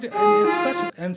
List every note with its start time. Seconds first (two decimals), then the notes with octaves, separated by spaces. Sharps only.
0.13 G#4
0.47 F4